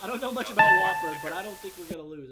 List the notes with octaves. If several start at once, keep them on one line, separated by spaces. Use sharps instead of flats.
A5